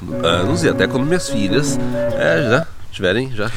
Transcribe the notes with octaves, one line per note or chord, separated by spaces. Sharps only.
B2 C#5
B4
G2 C#5
A#2
C#3
B2
C#3
D3
C#3
B2
D5
A#2 C#5
D5
D5
E5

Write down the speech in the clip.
Anos, e até quando minhas filhas é, já tiverem, já...